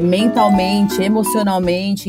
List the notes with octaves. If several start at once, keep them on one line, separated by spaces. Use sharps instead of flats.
A3 D#4 G#4 E5
F#5
A5
B3 D#4 F#4
B5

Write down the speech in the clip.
mentalmente, emocionalmente.